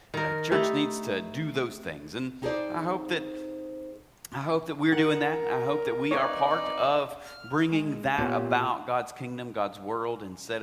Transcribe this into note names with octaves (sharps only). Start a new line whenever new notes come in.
D#3 A#4
A3 D#4 E4 G4
C4 D#4 G#4 A4 C5 D5
A#4 F#5
C4 D#4 B4 C#5 D5 F5
F6
G#3
A#2 B3 G4 C#5 G5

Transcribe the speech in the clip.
Uh, the church needs to do those things. And I hope that I hope that we're doing that. I hope that we are part of bringing that about God's kingdom, God's world, instead